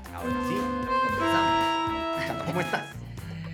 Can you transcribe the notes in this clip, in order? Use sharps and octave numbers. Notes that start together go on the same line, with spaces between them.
B3 C5
C5 C6
E4 A#5
E5
G#5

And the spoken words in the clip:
Ahora sí, Comenzamos. Chato, ¿cómo estás?